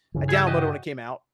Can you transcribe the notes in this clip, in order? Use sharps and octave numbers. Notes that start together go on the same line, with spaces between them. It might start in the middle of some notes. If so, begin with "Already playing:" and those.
G2 C#3 E3
G#4 E5
F#4 G4 D#5